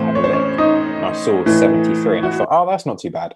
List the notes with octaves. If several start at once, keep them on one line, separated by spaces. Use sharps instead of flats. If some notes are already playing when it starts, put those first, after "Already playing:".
Already playing: A2 E3 C4 C5
C#5
C5
C#4 C#5
D#4 D#5
A2 E3
F#4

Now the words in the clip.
have a look. And I saw 73 and I thought, oh, that's not too bad.